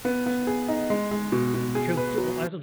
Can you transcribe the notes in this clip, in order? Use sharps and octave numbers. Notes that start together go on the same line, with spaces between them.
B3
B3
G#4
D#4
G#3
G#3
B2
B2
G#4
B4
F#3